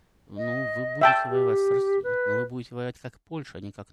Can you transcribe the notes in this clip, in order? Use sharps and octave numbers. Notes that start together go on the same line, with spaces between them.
D#5
E5 G5 A5
G4
B4